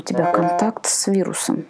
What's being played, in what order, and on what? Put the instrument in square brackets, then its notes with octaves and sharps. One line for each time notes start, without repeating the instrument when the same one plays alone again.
[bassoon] B2
F3
G#2
F3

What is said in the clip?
тебя контакт с вирусом.